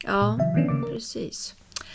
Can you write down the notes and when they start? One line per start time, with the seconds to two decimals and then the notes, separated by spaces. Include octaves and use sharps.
0.22 A#2
0.38 C#3 E3 F#3 E5
0.54 D#3 E3 A3 B3 C#4 D4
0.68 C#3 A#3 D6
0.83 A#4